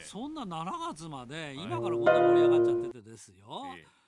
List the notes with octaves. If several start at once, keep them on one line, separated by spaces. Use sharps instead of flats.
A#2
F4 B4 D#5